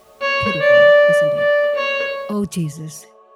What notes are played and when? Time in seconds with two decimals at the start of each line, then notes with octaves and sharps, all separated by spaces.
0.21 C#5
0.61 D5
1.37 D5
1.75 C#5